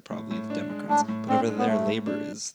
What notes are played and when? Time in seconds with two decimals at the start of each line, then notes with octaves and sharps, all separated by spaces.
0.11 A2
0.30 A2
0.50 D4
0.69 G#3
0.89 A2 D4
1.08 A2
1.28 C4 D4
1.48 G#3
1.58 B3
1.67 A2 A3
1.87 A2
2.07 D4